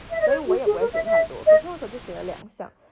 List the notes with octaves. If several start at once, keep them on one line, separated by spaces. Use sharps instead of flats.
E5
D#5
C#5
F#4
G#4
A#4
E5
E5
D#5